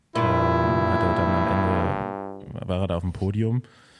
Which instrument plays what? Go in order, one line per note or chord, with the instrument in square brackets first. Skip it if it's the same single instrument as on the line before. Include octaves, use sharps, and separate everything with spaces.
[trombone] G2 [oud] A#2 [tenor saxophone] E4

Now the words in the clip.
Ähm, hat er dann am Ende, war er da auf dem Podium